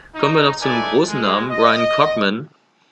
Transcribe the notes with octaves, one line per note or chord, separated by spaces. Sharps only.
D#4
D#4 E4 A4 B4 D5 G#5
G#3
D#5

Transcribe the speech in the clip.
Kommen wir noch zu einem großen Namen, Brian Cockman.